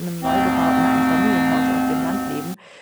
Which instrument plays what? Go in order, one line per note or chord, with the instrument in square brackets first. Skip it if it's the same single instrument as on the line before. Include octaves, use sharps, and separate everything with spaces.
[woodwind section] D#2 G#2 B2 A3 C4